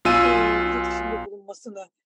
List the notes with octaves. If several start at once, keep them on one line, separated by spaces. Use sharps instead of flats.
B1 F4 G#5 E6 D#7